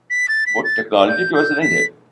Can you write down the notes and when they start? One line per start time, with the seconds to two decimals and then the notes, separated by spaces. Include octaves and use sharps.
0.10 B6
0.28 A6
0.46 B6
0.64 A6
1.08 G6
1.34 G6
1.62 B6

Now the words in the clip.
وہ technology کی وجہ سے نہیں ہے